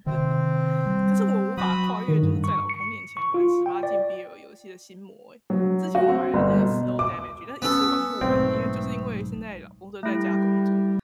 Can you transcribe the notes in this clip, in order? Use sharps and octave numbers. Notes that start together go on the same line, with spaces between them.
C3 D#3 C4
G3
F#3 F#4 B5 D#6
D#3
G2
C#6
C#7
C#6
F4
G5
D5
F#3
F#4
C4
G1
B2
D6
B3 C#4 A4
B1 G#2 A3 C4
G3 A3 E4